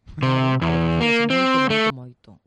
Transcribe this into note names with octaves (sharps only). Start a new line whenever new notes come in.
C3
E2
A#3
C4
A3